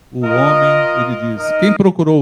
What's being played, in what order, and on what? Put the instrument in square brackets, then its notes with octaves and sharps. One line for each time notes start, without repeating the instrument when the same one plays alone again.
[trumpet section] F4 A#4 D#5
D#4 A#4 D#5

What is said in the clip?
o homem, ele disse: Quem procurou